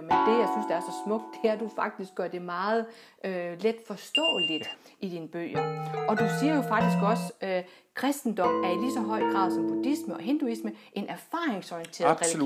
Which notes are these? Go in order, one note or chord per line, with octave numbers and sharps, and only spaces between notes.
C#4 E4 F#4 F#5 A5 B5 F#6
F7
D#3 A#4 G5
A4 F#5
E3 A#4 F5 F#6
F3 C#5 F5 B5 E7
A2 B4 C6
E4 A#4